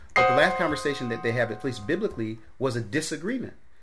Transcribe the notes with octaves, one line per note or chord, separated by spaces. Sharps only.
C5 F#5 C6 D#6 C7